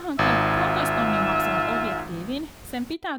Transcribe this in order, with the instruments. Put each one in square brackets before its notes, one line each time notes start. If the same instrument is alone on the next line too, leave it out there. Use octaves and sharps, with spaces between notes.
[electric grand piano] G#1 [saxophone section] G#2 F4 E5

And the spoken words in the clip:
hankin puolitoista tonnia maksavan objektiivin, sen pitää